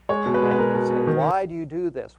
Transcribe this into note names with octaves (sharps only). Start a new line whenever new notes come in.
G#3 C#5
B2
B4
G#3
B4
B2 A#4
B2
B2
D#3